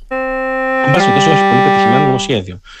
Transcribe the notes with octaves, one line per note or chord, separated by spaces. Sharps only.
C4
F3
G3